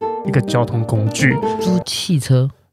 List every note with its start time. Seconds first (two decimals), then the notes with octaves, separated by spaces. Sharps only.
0.01 A#3 A4
0.24 G3 G4
0.47 A#2 D#4
0.72 A#2 D4
0.95 A#2 C4
1.06 D4
1.18 A3 C4
1.31 A#4
1.42 A3 A4
1.59 A4
1.66 A#2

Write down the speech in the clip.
一个交通工具。租汽车